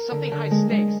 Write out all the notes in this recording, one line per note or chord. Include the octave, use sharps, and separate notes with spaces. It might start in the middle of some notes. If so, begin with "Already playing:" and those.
Already playing: A#4
D3
D3
G#3
G#3